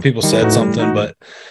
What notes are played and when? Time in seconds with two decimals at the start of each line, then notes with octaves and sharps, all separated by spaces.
0.23 D#3 G3
0.33 E3
0.42 A2 D#4 F#4
0.52 A2
0.61 G3
0.79 D#4 F#4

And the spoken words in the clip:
People said something but